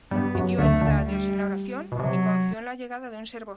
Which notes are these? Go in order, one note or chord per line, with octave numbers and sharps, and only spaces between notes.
G2 G3 B3
F#2 F#3
D2 D3 A3
D2 D3
G3
B2
C3 F#3